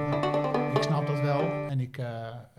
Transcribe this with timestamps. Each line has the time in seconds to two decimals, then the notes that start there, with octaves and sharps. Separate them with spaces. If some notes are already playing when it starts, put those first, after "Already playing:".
Already playing: D3
0.12 E4
0.23 F#4
0.34 D4
0.44 C4
0.54 D3 B3
0.76 A3
0.98 D3
1.39 G3